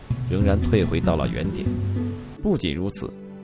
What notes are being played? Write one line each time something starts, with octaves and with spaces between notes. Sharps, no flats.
B2 A3
E2 C4
B3
B2
A3
G2 F#3
E3
G3
G2 B3
B3